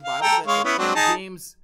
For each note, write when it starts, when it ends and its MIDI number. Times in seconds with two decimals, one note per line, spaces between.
0.03 0.18 77
0.22 0.37 69
0.22 0.37 79
0.22 0.37 82
0.46 0.62 56
0.46 0.62 73
0.46 0.62 77
0.64 0.75 59
0.64 0.75 61
0.64 0.75 64
0.78 0.91 54
0.78 0.91 60
0.78 0.91 62
0.95 1.12 63
0.95 1.12 68
0.95 1.12 81